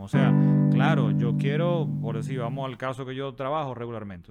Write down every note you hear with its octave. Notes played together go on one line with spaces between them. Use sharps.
D3 G3 B3 D4